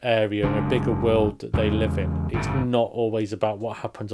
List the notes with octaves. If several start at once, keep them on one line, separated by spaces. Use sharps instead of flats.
F#1 C#3 G#3 D4
E2 C#3 G#3
G1 F2 A2 C#3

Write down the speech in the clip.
area and a bigger world that they live in it's not always about what happens